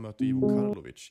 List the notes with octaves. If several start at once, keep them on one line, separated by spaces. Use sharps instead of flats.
C3
G#3